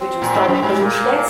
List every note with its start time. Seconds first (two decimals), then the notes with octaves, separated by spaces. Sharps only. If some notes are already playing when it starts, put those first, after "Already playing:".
Already playing: C4
0.22 A#2
0.35 G#2
0.48 F#2
0.62 G#2
0.80 A#2 A#3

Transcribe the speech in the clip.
быть, он стал размышлять